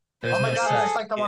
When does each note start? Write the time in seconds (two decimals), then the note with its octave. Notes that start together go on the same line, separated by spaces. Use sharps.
0.23 C5 D#7
0.64 G#4 A4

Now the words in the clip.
there's oh my no god! Is this like the Yeah.